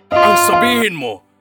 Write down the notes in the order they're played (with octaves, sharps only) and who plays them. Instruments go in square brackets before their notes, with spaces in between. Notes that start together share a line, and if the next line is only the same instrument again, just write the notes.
[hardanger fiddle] F4 [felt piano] D#5
[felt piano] F5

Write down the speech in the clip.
Ang sabihin mo,